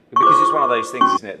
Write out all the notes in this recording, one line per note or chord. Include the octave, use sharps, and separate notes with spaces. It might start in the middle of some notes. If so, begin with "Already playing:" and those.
C#6
F4 G#4 C5 D6
C#4 F#4 C#6